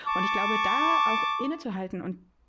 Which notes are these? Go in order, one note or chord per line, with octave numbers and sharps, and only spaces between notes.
A5 C#6 D6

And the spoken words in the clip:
Und ich glaube, da auch innezuhalten und